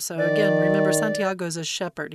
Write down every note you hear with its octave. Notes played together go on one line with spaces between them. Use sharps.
D#3 D5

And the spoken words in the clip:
So, again, remember, Santiago is a shepherd.